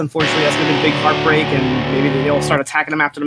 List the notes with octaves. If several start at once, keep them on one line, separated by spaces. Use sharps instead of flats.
D2 F#3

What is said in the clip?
Unfortunately, that's gonna be a big heartbreak, and maybe they'll start attacking him after the